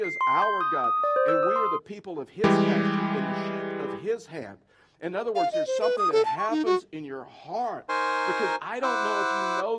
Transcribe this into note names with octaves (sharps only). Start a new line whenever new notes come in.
C7
C6
G6
D#6
D#6
D5
C5
E6
D#6
C6
E3 G3 G#3 G4
F5
D#5
C5
B4
D#6
A4
A5
C#6
D#4
F#4
D#4 A#4 C5 G#5 C6 C#6
E4 C5 F#5 D6 E6 F#6